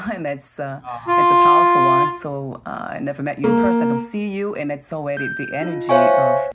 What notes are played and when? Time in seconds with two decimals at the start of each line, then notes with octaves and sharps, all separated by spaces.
1.08 F4
3.44 A#3
5.17 G6
5.61 D#4 F4
5.89 C5 C#5 E5 F5 G#5 C#6